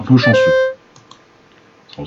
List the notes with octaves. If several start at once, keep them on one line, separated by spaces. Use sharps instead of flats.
D5
C5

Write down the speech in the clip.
peu chanceux. Vous